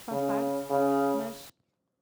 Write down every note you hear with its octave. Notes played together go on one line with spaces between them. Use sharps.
C#3
C#3